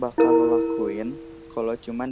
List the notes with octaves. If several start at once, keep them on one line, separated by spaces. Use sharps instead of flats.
E4 A#4